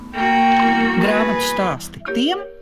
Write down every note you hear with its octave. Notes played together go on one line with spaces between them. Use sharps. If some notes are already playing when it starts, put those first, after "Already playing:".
A#3 F#4 G5 A#5
G#4 B4